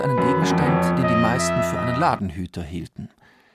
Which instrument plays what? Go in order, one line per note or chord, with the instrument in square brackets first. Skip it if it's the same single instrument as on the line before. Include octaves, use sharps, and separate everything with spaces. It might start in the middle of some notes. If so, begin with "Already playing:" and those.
Already playing: [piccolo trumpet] B4
[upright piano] F#2
F#2
F2
E2
[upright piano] F2 [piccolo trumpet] C#5
[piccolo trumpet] D#5
E5
D#5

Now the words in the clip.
einen Gegenstand, den die meisten für einen Ladenhüter hielten.